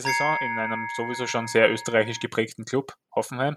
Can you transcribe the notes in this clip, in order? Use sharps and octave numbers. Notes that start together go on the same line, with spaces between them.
A#5 G#6 C7 C#7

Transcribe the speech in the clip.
Saison in einem sowieso schon sehr österreichisch geprägten Club, Hoffenheim.